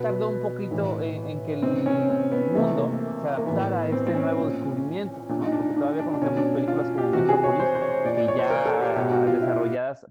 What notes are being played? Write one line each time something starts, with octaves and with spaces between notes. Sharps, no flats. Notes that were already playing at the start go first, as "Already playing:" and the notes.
Already playing: B2 B3
A2 E3
C3 D#3 C4
C#4
C4
B3
C3 E3 A3
A#3
A#3
A2 E3 B3
B3
C4
C4
C#4
A#2
A#2 D4
D#4
D4
D4
D4
D4
B2 C#4
D4
F4
G4
C3 E3 F#4
G#4
C#5
C5
C5
C#5
A#2 D5
D5
C#5
C5
A#4
A4
G4
B2 G4
F#4
F4
E4